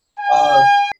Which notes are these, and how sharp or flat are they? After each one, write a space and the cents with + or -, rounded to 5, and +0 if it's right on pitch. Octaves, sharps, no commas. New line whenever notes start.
G#5 -45